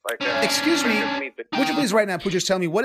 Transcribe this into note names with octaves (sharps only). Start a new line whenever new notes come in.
C#4 D4
D#4 G5